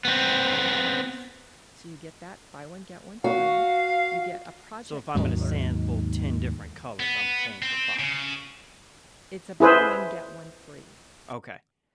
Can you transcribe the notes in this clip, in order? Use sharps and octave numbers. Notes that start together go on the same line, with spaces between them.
B3 C4
F#4 F5
D#2 G#2 F#3 G#3
B3
C4
C#3
E4 G#4 B4 C5 E5